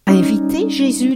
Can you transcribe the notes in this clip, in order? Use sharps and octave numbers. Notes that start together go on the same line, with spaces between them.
G3 C#4 D#4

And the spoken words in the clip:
invité Jésus